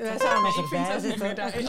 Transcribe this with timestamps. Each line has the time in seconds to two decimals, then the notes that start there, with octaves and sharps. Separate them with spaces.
0.20 C5
0.26 B4
0.31 C#5
0.36 C6